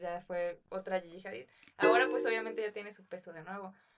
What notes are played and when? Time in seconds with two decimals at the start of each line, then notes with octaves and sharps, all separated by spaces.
1.82 D#4 F#4 A#4 C5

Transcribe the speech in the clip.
Ya fue otra Gigi Hadid. Ahora, pues, obviamente ya tiene su peso de nuevo.